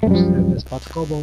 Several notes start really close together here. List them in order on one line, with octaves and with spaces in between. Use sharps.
A3 F#2 G3 F3